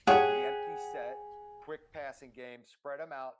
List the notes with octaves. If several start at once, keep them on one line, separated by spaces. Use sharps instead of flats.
G4 G#4 C#5 F#5